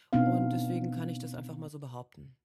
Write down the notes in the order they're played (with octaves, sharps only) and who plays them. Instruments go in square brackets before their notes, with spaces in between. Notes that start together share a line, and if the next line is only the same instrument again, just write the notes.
[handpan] B2 B3 C4 D4 D#4 F5